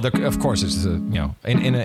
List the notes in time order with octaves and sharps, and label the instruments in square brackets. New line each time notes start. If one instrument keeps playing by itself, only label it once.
[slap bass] F3 G#3 C#4
F3 G#3 B3 D4